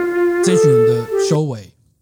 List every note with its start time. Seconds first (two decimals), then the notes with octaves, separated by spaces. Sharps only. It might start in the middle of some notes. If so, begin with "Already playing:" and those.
Already playing: F4
0.43 G4
0.48 A4
1.12 G4